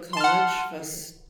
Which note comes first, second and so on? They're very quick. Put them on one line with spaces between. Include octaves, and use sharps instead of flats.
C6 A5 F6 F#5